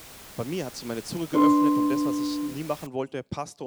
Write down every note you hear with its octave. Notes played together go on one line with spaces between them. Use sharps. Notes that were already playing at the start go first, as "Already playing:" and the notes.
D4 B4 C6